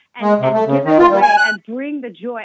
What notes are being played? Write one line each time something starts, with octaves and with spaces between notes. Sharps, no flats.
G#3
C3
A3
C#3
D#3
F4
G3
G#5
F#6